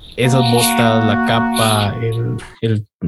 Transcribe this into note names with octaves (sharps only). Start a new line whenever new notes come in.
A#3 F#4